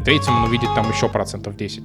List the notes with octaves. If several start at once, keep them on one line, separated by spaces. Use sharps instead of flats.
C#5
G#4 C#6
C#5
G#4
C#5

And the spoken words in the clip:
третьем он увидит там еще процентов 10.